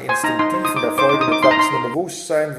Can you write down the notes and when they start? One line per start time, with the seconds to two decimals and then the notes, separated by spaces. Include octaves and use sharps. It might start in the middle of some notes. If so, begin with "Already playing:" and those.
0.09 C5 G#5
0.24 D#4 A#5
0.39 D#4 C6
0.54 C5
0.65 D#4 D#6
0.76 D6
0.84 D#4
0.98 C5 D6
1.09 D#4 D6
1.21 D#6
1.28 D#4 D6
1.43 D#4 C6
1.51 A#5
1.58 D#4 C6
1.73 A#4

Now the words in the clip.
instinktiv, in der Folge mit wachsendem Bewusstsein